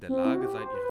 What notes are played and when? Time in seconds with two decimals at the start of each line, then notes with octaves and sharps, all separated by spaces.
0.09 C4
0.25 E4
0.35 F#4
0.41 G4
0.58 C5
0.74 B4